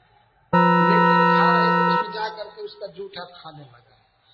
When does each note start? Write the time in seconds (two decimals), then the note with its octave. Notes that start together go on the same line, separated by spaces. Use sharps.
0.53 F3 B4 A#5 E6